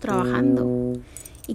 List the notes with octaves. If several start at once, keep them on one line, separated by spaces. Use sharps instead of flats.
B2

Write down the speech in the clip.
trabajando y